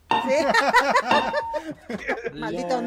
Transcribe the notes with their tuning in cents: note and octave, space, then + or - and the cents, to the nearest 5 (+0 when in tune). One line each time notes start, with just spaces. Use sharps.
A#5 -35
A#5 -30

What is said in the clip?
Sí. Maldito Lol.